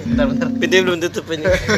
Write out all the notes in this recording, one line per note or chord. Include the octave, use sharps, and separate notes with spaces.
A#3
C4